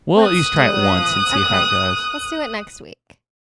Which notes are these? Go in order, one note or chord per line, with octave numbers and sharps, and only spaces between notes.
D#6 F#6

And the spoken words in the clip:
We'll at Let's least try it do once and see how it goes. Let's do it next week.